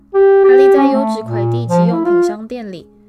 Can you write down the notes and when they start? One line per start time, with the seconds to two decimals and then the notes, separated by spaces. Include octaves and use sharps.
0.14 G4
0.44 G4
0.77 C#4
0.91 A3
1.22 A#2
1.69 F3
1.91 E4
2.05 F4